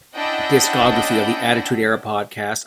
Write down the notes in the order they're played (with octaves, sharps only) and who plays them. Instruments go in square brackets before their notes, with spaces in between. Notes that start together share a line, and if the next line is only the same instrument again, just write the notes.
[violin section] C#4 D4 E4 D#5 F#5 G5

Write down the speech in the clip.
discography of the Attitude Era podcast.